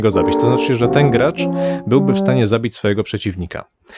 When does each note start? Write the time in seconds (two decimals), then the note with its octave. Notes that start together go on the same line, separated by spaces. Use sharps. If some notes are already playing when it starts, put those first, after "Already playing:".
0.12 A#3 D4 G4 A4 A#4
0.79 D#2 C3 F3 F4 F#4
1.37 F3 C#4
1.95 G3